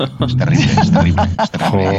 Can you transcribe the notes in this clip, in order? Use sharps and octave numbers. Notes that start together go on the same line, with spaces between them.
F1 B2
D3
D1 G2 A3
E3 F3 G#3
F2